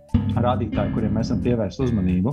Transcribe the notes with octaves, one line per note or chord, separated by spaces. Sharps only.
C#2 G2 A#3 B3
F1 C#2 G#2 C4
D#2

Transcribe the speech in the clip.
rādītāji, kuriem mēs esam pievērsti uzmanību.